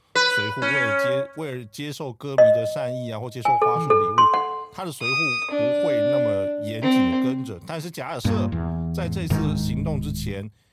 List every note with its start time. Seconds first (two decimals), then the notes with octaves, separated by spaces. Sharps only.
0.15 B4
0.62 C#4
2.38 D#5
3.45 G#5
3.62 A4
3.90 A4
4.18 C6
4.34 F#5
5.02 D#6
5.50 D4
6.82 C4
8.25 G2 A#2
8.52 E2
9.30 D1 G#2 D#3